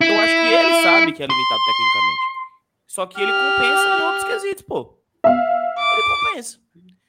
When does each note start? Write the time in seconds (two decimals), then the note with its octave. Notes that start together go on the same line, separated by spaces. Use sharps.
0.01 E4
1.30 C6
3.18 G4 F6
5.24 E5 F5
5.78 D6